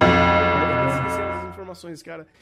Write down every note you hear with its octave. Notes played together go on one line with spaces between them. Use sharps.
B1 F2